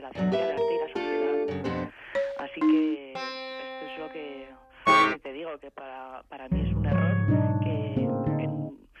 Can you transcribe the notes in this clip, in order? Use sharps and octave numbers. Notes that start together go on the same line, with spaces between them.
E2 B2 D#3 F#3
G4 B4 E5
A#4
A3 D4 F4 G4 A4
F#2 C#3
F2 B2 B3 D4 G4 C5
C#5
D#4
C4
G#2 C3 G4 C#6
C2 G#2 C#3 E3 F#3
F3 G3 C#5
B2 F#3 D4 D#4
A2 C#3 A#3 C4
D3 D#4